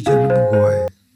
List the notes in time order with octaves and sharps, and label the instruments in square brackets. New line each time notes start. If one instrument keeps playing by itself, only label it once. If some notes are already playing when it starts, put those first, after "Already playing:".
[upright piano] G#4 [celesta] F5
[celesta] C5
C5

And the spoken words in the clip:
ਜਨਮ ਗਵਾਏ।